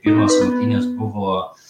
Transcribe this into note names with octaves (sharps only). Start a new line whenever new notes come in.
D#4
C4
B4
B3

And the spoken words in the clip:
Pirmos rungtynės buvo,